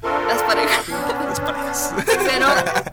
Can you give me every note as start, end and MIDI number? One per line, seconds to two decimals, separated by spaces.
0.04 0.79 57
0.04 0.79 60
0.04 0.79 62
0.04 0.79 65
0.04 0.79 69
0.04 0.79 70
0.91 2.01 59
0.91 2.01 61
0.91 2.01 62
2.08 2.64 41
2.08 2.64 66
2.08 2.64 72
2.66 2.79 66
2.66 2.79 67
2.66 2.79 71